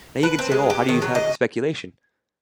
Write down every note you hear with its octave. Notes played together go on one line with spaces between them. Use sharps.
B4
C4
G#3
G4
D#3
F#3
D#5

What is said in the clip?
Now you can say, oh, how do you have the speculation?